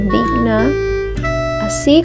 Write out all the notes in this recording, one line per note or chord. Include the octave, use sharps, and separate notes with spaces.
F#4
G4
E5